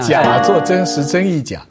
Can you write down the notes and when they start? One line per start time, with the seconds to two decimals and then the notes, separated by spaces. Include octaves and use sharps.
0.24 A#3 D4 F#4 G#4